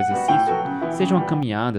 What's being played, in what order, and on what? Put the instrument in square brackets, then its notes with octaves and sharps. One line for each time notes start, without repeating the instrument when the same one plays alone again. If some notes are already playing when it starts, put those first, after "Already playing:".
Already playing: [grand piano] F#5
[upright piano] G3 B3 F#4
[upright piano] A2 [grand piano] G5
[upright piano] F#3 B3 F#4 A4
C#3
E3 B3 E4
C#3
E3 G3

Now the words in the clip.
exercício, seja uma caminhada,